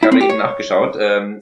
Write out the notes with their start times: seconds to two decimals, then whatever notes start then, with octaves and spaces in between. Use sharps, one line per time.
0.03 E4
0.12 C4
0.21 G4
0.30 C#5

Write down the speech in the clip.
gerade eben nachgeschaut, ähm,